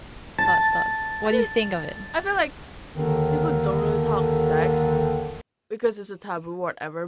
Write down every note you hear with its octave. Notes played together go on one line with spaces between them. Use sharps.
A5 A6
D#2 D3 D#3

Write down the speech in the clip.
Thoughts, thoughts. What do you think of it? I feel like s- people don't really talk sex because it's a taboo, whatever.